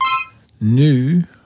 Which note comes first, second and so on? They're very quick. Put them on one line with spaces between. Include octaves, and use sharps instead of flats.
C6 E6 D#7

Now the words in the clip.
Nu